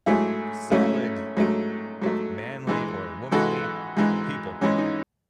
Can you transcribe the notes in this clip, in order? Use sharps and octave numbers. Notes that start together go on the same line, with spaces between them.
G#2 F#3 A3 E4 G#4
G#2 F#3 A3 C#4 E4
G#2 F#3 A3
G#2 F#3 A3
G#2 E3 G#3
G#2 E3 G#3 F#4 A4
G#2 E3 G#3
G#2 E3 G#3 C#4
D#4